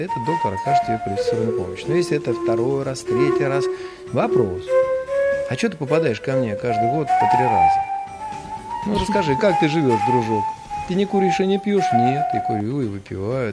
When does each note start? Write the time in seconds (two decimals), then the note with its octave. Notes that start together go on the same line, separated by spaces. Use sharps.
0.09 A#5
0.25 A#5
0.66 F5
1.16 B4
1.26 A#4
1.36 A4
1.46 F#4
1.86 F4
2.26 F4
3.06 F#4
3.17 F4
3.27 F#4
3.47 F#4
4.22 F4
4.27 F#4
4.68 C5
5.08 C#5
5.88 B4
6.28 C5
6.69 F5
7.08 F#5
7.21 A#5
7.30 A5
7.39 G#5
7.48 G5
8.20 A5
8.29 G#5
8.50 A5
8.69 A#5
8.95 A#5
9.09 A5
9.50 G#5
9.90 A5
10.00 G#5
10.10 A5
10.70 G#5
11.10 G5
11.78 F#5
11.91 F5
12.04 F#5
12.18 F5
12.31 F#5